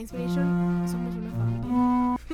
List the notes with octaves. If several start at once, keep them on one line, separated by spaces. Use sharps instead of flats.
F3
A#2
B3